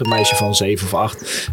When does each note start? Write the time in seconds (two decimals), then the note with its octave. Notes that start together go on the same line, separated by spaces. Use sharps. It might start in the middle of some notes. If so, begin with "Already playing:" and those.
0.05 A#5
0.12 D#5
0.18 G#5
0.24 B4
0.31 G#5